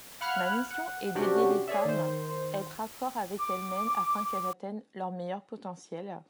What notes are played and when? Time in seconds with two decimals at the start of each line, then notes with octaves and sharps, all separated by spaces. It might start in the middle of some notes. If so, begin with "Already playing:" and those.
0.21 F5 F#5 B5 F6 F#6 G#6
0.70 F#5
1.15 C3 C#4 D4 F#4 G4
1.68 G#4 C#5 D5 E5
1.85 D#3 C5
3.39 D6